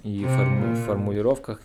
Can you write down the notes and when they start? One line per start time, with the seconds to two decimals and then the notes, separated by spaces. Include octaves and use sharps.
0.21 C3
0.57 A#2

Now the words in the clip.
и в форму формулировках